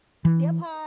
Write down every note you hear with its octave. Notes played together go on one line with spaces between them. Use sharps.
E3